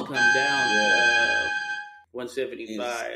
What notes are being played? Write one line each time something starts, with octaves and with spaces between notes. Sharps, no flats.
G#5 G6